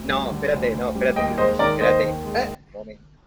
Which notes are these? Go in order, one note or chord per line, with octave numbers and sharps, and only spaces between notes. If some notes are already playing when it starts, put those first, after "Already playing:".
Already playing: D2
G3
D3
D2
D2
G3
D#2 D#5 G5
G#3 C5 D#5
D#3 A#4 D5
D#2 C5 D#5
D#2
G#3